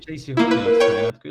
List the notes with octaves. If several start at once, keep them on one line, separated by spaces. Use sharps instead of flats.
A#3 E4
B4
A#4
C#5 G5